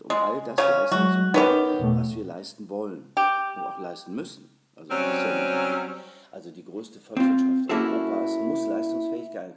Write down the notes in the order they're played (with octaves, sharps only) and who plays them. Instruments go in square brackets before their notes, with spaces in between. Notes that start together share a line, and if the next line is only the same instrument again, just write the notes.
[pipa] G#3
C#3 C#4
[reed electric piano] F#3 G#3 [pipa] F#4
[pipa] B3 C#4 G4 [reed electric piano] D#4 A#4
[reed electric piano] E2 B2 A3
[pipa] G4
[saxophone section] F#3 G3 C4 C#4
[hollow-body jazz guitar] C4 F4
A#3 C#4 E4 F#4 G#4 A4